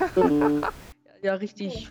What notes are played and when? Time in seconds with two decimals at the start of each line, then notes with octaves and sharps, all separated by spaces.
0.17 F#3
0.23 F2
0.29 D3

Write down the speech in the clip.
ja, richtig.